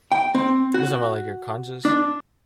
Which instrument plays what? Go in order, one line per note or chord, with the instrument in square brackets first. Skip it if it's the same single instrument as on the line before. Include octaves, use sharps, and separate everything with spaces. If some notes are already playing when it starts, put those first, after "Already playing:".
[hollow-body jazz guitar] G5
C4
F#4
D4